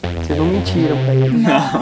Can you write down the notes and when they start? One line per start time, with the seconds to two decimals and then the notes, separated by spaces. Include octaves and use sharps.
0.03 F2
0.16 E2
0.29 E2
0.36 F2
0.41 E2
0.53 F2
0.66 F#2
0.78 C3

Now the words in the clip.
vocês não mentiram para eles. Não,